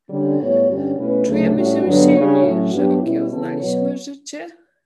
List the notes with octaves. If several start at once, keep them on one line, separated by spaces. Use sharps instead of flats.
D3 G3 C#4
A2 G3 B3 F#4 C#5
G2 D3 G3 C#4 F#4
B2 A3 C#4 E4 B4
D2 C#3 F#3 A3
A2 G3 C#4 F#4
G2 D3 F#3 B3
C#3 G3 D4 F#4 C#5
A2 F#3 C#4 F#4
G2 F#3 B3 D4 G4
B2 G3 C#4 E4
C#3 E3 B3 F#4 A4
B2 F#3 B3 F#4 C#5